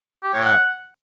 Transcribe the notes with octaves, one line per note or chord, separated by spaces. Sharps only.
G4
C#5
F#5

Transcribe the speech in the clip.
a